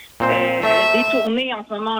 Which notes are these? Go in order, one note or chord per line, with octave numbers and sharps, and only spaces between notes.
A#2 C4 C5
A3 E5